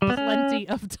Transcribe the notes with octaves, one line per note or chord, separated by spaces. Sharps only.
G3
B3
C#4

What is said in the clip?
plenty of